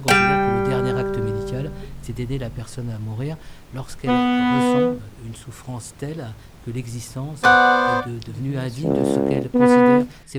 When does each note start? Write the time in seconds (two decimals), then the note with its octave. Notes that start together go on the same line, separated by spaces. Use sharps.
0.08 F#1 G3 G5
4.08 B3
7.44 B3 C5 D5 F#5
8.84 C#2
9.54 B3